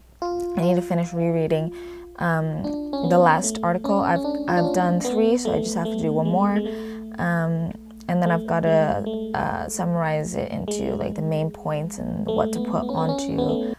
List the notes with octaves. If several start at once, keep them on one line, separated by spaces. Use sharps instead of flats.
F4
F4
D4
C#4
B3
A3
C#4
C#4
D4
F4
D4
C#4
B3
A3
A3
G#3
G#3
A3
A3
G#3
A3
G#3
A3
B3
B3
C#4
B3
C#4
B3
A3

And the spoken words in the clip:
I need to finish rereading um, the last article. I've I've done three, so I just have to do one more, um, and then I've got to uh, summarize it into like the main points and what to put onto